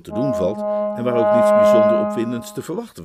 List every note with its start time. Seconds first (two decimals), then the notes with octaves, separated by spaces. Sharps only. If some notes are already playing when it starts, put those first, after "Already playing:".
0.11 G#3
0.57 G#3
1.01 G#3